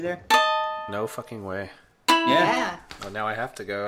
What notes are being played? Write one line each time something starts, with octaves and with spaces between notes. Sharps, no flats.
D#5 A5
E4 B5